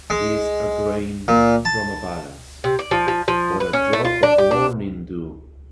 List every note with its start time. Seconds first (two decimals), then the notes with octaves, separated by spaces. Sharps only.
0.10 G#3
1.28 A#2
1.65 A5
2.64 C3
2.79 D5
2.91 F3
3.08 F3
3.28 F3
3.60 B4
3.73 C#4
3.93 A3
4.05 F4
4.23 D4
4.38 G4
4.51 D4